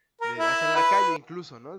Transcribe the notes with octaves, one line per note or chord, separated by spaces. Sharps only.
A#4
E4
B4